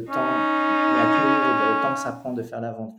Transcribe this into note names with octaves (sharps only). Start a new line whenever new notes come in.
C#4 D#4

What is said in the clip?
temps, mais, à tous les niveaux, dire le temps que ça prend de faire la vente,